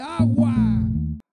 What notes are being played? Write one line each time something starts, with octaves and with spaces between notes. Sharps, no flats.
A2 A#3
A2 A#3
A#1 A3
F1
D#2